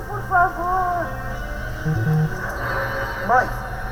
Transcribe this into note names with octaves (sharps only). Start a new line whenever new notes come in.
D#3
A2
D#3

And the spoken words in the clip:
por favor. Mãe,